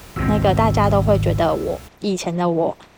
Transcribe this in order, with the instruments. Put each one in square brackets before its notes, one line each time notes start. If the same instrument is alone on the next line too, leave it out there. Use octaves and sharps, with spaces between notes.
[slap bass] G#1 G2 C4 [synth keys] C#2 B2 E6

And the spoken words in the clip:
那个大家都会觉得我以前的我